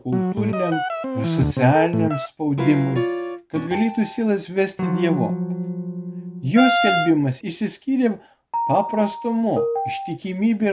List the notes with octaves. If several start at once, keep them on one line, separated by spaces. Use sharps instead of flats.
F#3
A2
D#5
F#5
E5
C4
E3
D2
C3
A4
A2
E5
F#3 E4 F4 B4 F5
F4 C#5 D5
B2 C#4 D4
G5 A5
F3 F#3
F5
A#5
A#4
G5